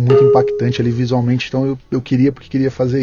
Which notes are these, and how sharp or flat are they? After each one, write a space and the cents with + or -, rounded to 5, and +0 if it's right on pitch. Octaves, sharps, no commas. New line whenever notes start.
G#4 -5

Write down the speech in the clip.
muito impactante ali visualmente, então eu, eu queria porque queria fazer